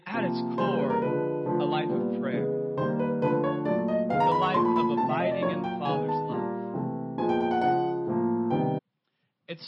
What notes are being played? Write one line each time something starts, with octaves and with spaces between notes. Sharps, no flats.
C3 F3 A#3
C#3 E3 G3 A#3 C5
C5
B4
A#4
D3 F3 G#3 B4
D3 F3 A3
A#2 G3 B3
C#3 E3 G#3 B3
D#3 G3 A#3 C5
B4
D3 F3 A3 B4
C#5
A#2 F#3 A3 D5
D#5
D#3 G#3 B3 F5
A#5
B5
C#6
A#2 F3 A3 C6
B5
B5
C3 F3 A3 A5
E5
D#5
D5
A#2 F#3 A#3 C#5
G5
D#3 G#3 B3 G#5
A5
A#2 G3 A#3
C3 E3 A3
A#2 F3 G#3 B3 G#5
G5
G5
F#5
C#3 F3 G#3 F#5
A2 F3 A#3
C3 D#3 G3 B3 G5